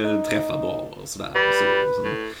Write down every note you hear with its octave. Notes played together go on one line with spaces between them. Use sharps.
D#4
G3 B4
A2